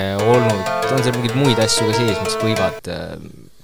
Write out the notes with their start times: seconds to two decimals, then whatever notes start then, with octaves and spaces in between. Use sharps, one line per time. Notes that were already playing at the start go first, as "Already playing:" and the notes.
0.19 A2
0.34 A3
0.50 A3
0.66 F3
0.82 A2
0.98 A2
1.13 A2
1.29 A2
1.45 A#4
1.61 A#4
1.77 E4
1.93 A#4
2.08 A3
2.25 A3
2.40 E4
2.56 A3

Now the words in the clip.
olnud, on seal mingeid muid asju ka sees, mis võivad äh,